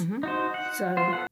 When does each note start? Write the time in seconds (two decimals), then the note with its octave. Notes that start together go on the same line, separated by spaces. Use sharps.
0.23 D#4 F#4 C5
0.54 F#5
0.97 F4 C5
1.13 B3 A4 F#5